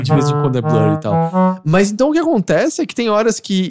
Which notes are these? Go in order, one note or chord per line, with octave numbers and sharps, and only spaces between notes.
D#3
D3
D#3
E3
F#3